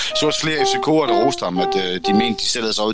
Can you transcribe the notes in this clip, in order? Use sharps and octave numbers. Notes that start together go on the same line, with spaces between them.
D#5
G4
F4
G4
G4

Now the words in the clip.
Så også flere FCK'er, der roste ham, at øh, de mente, de sættede sig ud